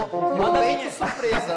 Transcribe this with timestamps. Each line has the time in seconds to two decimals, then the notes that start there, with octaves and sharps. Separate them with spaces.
0.13 F3
0.21 F4
0.29 C#4
0.38 G3
0.46 F4